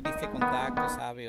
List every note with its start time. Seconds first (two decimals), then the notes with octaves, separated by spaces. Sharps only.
0.05 D#3 D#4
0.23 G#3
0.41 D#3 B3
0.59 G#3
0.77 D#3 B3